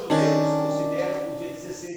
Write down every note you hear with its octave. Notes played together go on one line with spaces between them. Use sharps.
D#3 C#4 D4